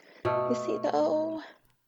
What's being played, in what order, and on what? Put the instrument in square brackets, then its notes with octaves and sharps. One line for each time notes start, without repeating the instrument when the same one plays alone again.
[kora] B2 A3